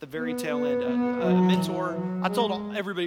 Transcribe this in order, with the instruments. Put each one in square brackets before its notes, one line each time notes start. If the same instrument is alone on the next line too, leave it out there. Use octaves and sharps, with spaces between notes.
[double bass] B3
B3
B3
F#3
E3
F#3
G#3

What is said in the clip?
the very tail end. A, a, mentor, I told everybody